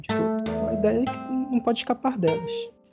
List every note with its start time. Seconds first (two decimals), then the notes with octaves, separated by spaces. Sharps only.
0.09 A3
0.46 E2
1.07 C4
2.28 A#4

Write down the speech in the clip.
de tudo. Então a ideia é que não pode escapar delas.